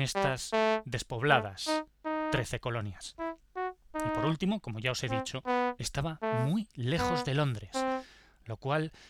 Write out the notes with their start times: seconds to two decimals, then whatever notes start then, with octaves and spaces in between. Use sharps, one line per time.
0.15 G3
0.52 A3
1.29 A3
1.67 D#4
2.05 D#4
3.18 E4
3.56 F#4
3.95 D#4
5.09 C4
5.46 B3
6.22 A3
6.98 B3
7.74 C4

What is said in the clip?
estas despobladas trece colonias. Y por último, como ya os he dicho, estaba muy lejos de Londres, lo cual